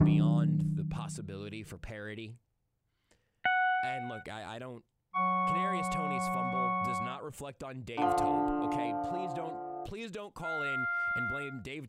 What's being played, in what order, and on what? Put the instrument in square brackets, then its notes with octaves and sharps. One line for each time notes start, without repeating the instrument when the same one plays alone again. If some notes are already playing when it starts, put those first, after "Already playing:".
[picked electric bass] D#3 F#3 D4
[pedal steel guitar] F#5
[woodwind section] F#3 F#5 C#6
[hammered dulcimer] D3 F3
[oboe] F5